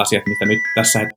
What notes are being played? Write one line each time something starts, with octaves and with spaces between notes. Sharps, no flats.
B5
B6
B6
G#6
B6